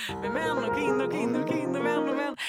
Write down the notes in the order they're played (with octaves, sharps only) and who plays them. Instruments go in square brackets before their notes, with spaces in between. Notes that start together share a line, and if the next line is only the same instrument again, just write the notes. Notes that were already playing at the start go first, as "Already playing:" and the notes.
[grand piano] C2
[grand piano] C2 [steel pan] A#4
[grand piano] A#2 [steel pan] C5
[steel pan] A#4
[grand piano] G#3 [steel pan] C5
[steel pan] A#4
[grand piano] C2
[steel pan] A#4
[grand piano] C3 [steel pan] G#4
[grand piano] F3
A#3
D#4
[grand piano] C3 [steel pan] C5
[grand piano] F3
[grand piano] A#3 [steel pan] A#4
[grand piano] D#4
[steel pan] C5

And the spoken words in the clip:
Med män och kvinnor, kvinnor, kvinnor, män och män.